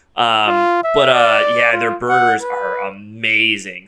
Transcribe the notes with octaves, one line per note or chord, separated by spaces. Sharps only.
F4
E5
D5
F4
F#5
B4